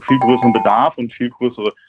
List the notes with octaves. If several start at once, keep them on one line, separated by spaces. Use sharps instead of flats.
B5
G5
A5
G5
A5
B5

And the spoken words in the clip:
viel größeren Bedarf und viel größere,